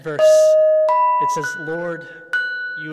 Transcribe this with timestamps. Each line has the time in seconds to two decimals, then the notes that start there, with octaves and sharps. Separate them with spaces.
0.19 D#5
0.89 B5
1.44 F#6
2.33 F#6